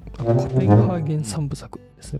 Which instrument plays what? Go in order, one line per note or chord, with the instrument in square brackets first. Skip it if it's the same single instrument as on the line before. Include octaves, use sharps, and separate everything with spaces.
[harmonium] A#2
C3
C3
G#2
A#2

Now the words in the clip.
あのコペンハーゲン三部作ですね。